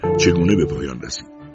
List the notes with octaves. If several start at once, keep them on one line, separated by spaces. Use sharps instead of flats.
F#2 D3 F3 A4